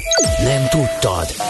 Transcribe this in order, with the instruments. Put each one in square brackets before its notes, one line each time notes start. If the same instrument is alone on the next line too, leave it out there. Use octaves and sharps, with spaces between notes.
[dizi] E5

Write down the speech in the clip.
Nem tudtad?